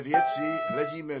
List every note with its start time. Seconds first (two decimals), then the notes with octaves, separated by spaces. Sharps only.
0.14 E5 G5